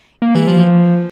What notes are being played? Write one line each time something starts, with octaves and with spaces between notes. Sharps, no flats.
A#3
E3
F3
F3